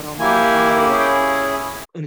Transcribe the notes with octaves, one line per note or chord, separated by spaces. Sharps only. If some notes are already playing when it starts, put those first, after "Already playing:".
A#3 E4 G4 G#5
C#4 E4 G#4
G5